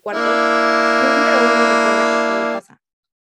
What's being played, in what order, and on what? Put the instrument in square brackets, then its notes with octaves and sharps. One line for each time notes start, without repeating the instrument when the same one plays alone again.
[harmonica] A#3 D4 E4